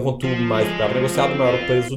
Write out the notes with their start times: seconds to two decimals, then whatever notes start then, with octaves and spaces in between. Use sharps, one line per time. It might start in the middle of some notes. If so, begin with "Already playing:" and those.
0.24 F3
0.54 G#3
0.85 F3
1.15 C4
1.45 F4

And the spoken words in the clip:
quanto mais o papel era negociado, maior o peso